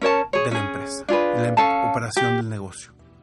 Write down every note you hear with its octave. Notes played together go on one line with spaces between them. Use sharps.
C#4 A#4 C#5 A5
G#4 C#5
C#4 G#4
D4 F4 G#4 B4
C#4 A4 F5 A5
G4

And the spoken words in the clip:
de la empresa, en la em, operación del negocio,